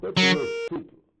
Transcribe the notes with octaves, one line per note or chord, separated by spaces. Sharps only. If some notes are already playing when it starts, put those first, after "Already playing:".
F#3 A#4